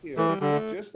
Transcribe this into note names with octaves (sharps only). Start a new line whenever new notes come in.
E3 A3
G3
D3 G3
A3